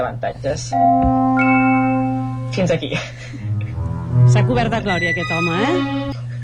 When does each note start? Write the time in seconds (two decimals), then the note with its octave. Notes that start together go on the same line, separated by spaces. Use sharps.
0.72 C4 F5 G5
1.37 F6 C#7 E7
3.37 G#2
3.72 E2
4.08 B2
4.49 G1
4.89 B6
5.21 D#6
5.58 C#4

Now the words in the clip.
avantatges. Fins aquí. S'ha cobert de glòria aquest home, eh?